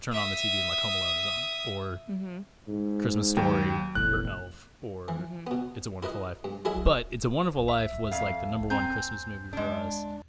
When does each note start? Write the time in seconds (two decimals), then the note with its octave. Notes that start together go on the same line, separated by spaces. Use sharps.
0.12 E5 D#6
2.68 G#2
3.37 D#2 F#3 G5
3.95 F1 A#1 E2 A2 F#6
5.08 E3
5.47 B2 B3
6.03 E4 A#4 B4 D#5
6.44 G2
6.65 F#3 E4 G#4 A#4 D#5 E5
7.68 E5
8.11 F2 F5
8.70 C4 G#5 A#5 G6
9.53 G#3 D4